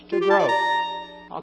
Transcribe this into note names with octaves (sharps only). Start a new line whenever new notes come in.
F4
G4
A5
D5
A#5